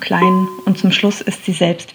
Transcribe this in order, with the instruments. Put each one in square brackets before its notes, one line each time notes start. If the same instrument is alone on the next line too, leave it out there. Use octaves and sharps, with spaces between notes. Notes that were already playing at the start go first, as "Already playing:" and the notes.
[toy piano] F#4